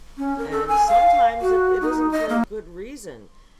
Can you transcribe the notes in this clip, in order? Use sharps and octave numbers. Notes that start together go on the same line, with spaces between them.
C#4
A#4
A4
G#5
F5
F#4
D#4
D#5
A#3